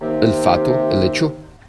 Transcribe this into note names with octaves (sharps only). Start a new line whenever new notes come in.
D#2 C3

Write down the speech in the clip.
o fato, o hecho,